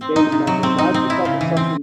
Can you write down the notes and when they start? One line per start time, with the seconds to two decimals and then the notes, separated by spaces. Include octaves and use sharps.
0.01 C4
0.16 D#4
0.32 C3
0.47 F#3
0.63 C4
0.78 D#4
0.94 C4
1.10 E4
1.25 C#3
1.41 E3
1.57 C4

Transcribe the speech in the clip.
daily memory. Now it's becoming something